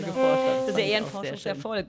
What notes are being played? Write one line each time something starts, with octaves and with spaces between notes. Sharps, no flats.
C4